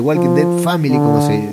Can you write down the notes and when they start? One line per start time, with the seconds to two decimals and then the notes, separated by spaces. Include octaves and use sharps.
0.15 F3
0.90 D3